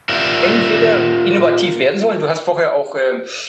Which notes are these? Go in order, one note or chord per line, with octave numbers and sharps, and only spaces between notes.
F4 G4 A#4 D5 E5 F#5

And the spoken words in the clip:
entweder innovativ werden sollen. Du hast vorher auch äh,